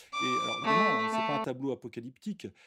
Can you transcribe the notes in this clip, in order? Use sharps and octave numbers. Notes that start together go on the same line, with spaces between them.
D6
A3
A3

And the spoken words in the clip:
Et alors, évidemment, c'est pas un tableau apocalyptique,